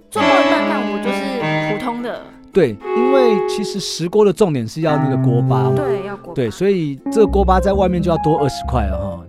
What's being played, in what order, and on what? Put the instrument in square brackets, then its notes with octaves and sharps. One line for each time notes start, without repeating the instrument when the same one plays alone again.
[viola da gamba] C#4 D4 E4
G#3
G3
D#3
[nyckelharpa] F#4 G#4
[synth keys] C3
[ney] G4
[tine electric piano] C#4
B1
C5
D2
G3
G#5
F5
C#2
D5